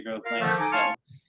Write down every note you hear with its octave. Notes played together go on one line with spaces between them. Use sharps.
A#4 F5
D3 D#3 F3 G3 A3
D#4 A4 G#5 D6
F5 G#5 A5 C6 C#6 F6